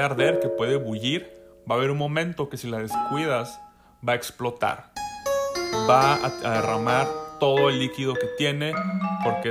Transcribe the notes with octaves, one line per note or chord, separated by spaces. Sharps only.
F4 A4 C#5 D#5
G#5 E6
G#5
C#5
F4
A3
F4
D#3
D#3
D#4 B4
B4
F#3 G3 E5
G#5 D6
C5 F5 G#5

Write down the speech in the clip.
arder, que puede bullir, va a haber un momento que si la descuidas va a explotar. Va a, derramar todo el líquido que tiene porque